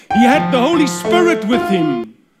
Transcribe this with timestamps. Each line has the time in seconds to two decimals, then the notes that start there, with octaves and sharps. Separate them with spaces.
0.11 G5
0.34 F3
0.73 F3
1.05 A3
1.53 F4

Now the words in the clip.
He had the Holy Spirit with him.